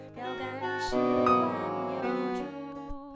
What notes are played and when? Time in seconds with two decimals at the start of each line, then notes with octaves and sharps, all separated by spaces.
0.24 F#4 A#4
0.62 F#4 A5
0.92 B2 D#3 D4 D5 D#5
1.26 E3 F#3 G#3 A#3 D#6
2.02 F3 F#3 B3